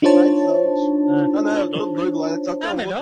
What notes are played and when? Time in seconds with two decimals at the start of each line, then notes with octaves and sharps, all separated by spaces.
0.02 D4 D#4 F4 C5 C#5 A5